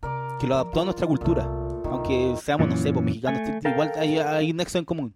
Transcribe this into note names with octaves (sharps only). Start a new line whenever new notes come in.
C3 A#4 D5 D6
F3
F3 F4
C2 A#2 A3
B1 D3 D#3
E2
F#2 A#2 E3 C#4
A3 G#5
A4 A#4 F5 G5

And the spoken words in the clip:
que lo adaptó a nuestra cultura. Aunque seamos, no sé, pues mexicanos, igual hay, hay un nexo en común.